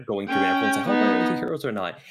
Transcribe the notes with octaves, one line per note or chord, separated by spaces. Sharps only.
C#4 G5
B3 D#4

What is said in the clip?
going through and everyone's like, oh, where are the heroes or not?